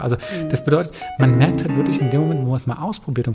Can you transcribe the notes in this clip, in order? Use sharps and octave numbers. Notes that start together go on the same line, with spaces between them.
D#5
F#5
E2 C#3 C4 E4 A4 D#5
D3 G3 C#4 D#4 A#4 A5
G4 G#4 D5 F#5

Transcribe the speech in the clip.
Also mhm. das bedeutet, man merkt halt wirklich in dem Moment, wo man es mal ausprobiert und